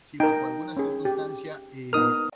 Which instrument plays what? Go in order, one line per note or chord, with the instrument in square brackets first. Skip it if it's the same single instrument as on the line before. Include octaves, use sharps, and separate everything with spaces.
[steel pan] D#4 A#4 [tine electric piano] G5
[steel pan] C#4 G#4
G4
[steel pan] B3 D#4 A#4 [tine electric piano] D#6 F6